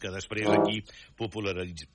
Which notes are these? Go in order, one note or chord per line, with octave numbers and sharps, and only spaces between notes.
G#2 E3 G3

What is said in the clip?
que després aquí popularitz